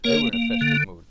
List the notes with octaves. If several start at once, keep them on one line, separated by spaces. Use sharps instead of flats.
A#3 A#4 C#5
A#3
D3